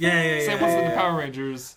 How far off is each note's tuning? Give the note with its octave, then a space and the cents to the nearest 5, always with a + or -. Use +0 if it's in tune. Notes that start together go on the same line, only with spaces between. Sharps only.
E4 +30
E4 +45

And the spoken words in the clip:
Yeah, yeah, yeah. Same ones with the. Power Rangers.